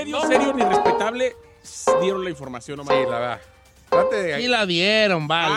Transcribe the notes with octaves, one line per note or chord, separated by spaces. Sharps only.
D#4
C#4
F#4
G#4
A#4
C5
C5
C5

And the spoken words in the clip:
medio no, serio ni respetable dieron la información nomás. Sí, la verdad. Trate de. Sí la dieron, vale.